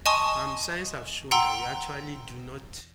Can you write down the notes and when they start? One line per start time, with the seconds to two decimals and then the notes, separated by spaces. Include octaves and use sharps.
0.06 D#5 G#5 A5 C6 C#6 D#6
1.31 F#5 G5 A#5 C6 E6